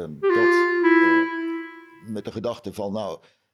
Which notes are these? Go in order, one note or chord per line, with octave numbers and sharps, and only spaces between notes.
G4
F4
E4